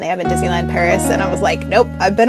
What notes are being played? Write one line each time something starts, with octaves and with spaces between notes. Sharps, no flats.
D#2 D#3 A#3 F#4
F4
D#4
C#4
C#4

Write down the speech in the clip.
they have in Disneyland Paris, and I was like, nope, I've been